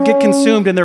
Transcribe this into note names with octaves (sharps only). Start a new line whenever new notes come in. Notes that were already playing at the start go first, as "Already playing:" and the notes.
Already playing: C#4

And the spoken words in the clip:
get consumed and they're